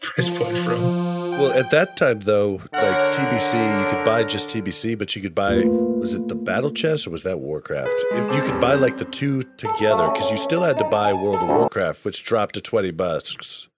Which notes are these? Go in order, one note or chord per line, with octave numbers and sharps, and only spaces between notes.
F3
G5
D3 A#4 C#5 F#5
A3 A#3 F4 B4
G#4 B4
G#3 G#4
C4 A4 C5 A5 D6 E7
E2 G3 C#4
C4 G6
A4
A3
C#4
C#4
A5
D#4
A5
G#5
A4
D2